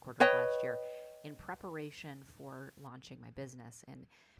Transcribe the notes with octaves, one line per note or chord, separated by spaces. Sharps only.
B4 C#5 D#5 G5